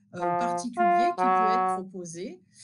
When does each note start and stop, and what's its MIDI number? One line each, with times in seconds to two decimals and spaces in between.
0.21 0.59 53
0.78 1.08 65
1.19 1.74 54